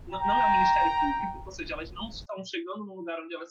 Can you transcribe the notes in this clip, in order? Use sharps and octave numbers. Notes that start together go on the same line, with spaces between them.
G5 A#5